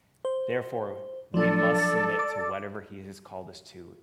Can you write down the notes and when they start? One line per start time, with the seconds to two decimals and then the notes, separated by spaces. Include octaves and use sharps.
0.25 C5
1.34 F3 F#3 D4 A4 D5
2.19 D6